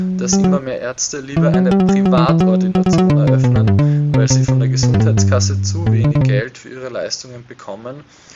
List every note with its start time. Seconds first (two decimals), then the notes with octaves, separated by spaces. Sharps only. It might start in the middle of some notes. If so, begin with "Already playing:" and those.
Already playing: F#3
0.33 G3
0.44 F#3
1.37 E3
1.54 F#3
1.71 G3
1.80 F#3
1.89 G3
2.05 F#3
2.17 E3
2.29 E3
2.40 F#3
2.75 F#3
2.86 F#3
2.93 E3
2.98 F#3
3.10 D3
3.27 C3
3.44 B2
3.56 A2
3.67 G2
3.79 D3
4.14 C3
4.30 C3
4.48 C3
4.83 B2
4.94 G2
5.00 A2
5.17 G2
5.86 A2
6.04 D3
6.15 D3
6.21 C3